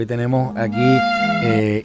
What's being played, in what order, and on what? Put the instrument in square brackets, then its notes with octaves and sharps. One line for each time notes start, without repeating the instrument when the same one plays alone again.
[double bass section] G#3 A#3
[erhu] F5
[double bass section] E3 G#3 B3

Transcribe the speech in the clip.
hoy tenemos aquí eh,